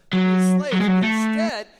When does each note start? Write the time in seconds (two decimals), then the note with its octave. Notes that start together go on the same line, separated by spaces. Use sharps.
0.13 F#3
0.72 F#3
0.80 G#3
0.87 F#3
1.02 A3